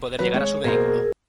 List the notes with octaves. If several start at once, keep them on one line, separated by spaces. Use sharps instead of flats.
F#3 B4
G#3 C#5
B2 A#3 G#4 A#4 C5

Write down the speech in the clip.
poder llegar a su vehículo.